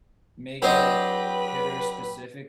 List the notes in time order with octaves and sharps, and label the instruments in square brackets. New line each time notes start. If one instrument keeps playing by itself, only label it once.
[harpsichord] F#3 C4 D4 [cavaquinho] G4 C5 D#5 [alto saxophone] B4